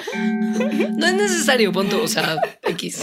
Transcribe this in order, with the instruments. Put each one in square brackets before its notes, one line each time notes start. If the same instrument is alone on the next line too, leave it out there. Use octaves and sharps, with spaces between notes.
[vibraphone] F#3 G#3 A3 G4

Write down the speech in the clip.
No es necesario, punto, o sea, X.